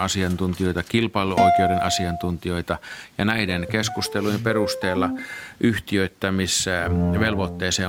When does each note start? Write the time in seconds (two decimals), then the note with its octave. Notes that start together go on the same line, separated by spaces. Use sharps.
1.37 F5
3.48 C5
3.69 A2
3.88 F#5
4.05 A4
4.28 A#2
4.49 C5
4.82 A5
4.96 C4
5.19 C7
5.32 C7
6.82 F2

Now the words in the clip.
asiantuntijoita, kilpailuoikeuden asiantuntijoita ja näiden keskustelujen perusteella yhtiöittämisvelvoitteeseen